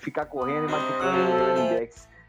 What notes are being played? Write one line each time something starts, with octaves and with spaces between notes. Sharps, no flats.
B3
C3 G3 C4 D4 D#5
F#3 F#5
F#2 C5 F5
A4
E3 G5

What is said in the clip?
ficar correndo e machucando meus running backs